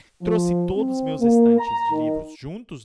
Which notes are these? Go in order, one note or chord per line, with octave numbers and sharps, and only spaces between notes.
F3
C4
A#3
A#5
D#3